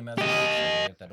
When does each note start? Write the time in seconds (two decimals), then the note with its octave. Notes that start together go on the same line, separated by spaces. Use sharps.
0.18 G4 D#5